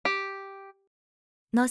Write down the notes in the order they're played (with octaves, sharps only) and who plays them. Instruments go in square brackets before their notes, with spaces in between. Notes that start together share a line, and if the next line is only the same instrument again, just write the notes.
[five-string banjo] G4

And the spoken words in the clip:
Nós